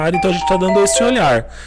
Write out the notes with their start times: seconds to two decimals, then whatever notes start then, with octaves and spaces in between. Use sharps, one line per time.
0.14 G5
0.41 A#5
0.68 E5
0.96 C5